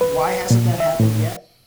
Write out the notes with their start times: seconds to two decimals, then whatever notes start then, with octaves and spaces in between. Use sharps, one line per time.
0.01 B4
0.50 A#2
0.80 E5
1.00 A2